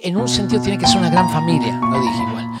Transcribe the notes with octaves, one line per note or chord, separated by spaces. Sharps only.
B2
B2
A#2 G5
A#2 A#5
B2
A#2 C#6
B5
A#5
A#2
B5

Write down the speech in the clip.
en un sentido tiene que ser una gran familia, lo dije igual.